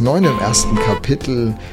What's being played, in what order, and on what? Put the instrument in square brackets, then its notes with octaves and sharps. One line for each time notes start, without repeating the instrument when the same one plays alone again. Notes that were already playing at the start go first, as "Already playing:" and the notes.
[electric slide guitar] G#3 A3 C4 [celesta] C6
[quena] A4 [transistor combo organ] B4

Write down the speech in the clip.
9 im ersten Kapitel